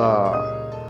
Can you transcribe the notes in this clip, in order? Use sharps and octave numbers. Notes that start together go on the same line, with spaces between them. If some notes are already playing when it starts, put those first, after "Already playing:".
Already playing: A#2 G3 A#3 D#5 D#6
D#5 D#6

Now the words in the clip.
da